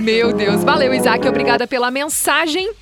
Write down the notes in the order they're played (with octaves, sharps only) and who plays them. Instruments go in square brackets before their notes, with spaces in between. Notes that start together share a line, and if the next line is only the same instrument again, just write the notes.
[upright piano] G#1 [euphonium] G#3
[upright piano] G#2 F3
[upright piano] G#2 [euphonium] B2
[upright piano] F#3 B3
[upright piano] D2 [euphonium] C#3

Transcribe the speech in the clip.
Meu Deus. Valeu, Isaac. Obrigada pela mensagem.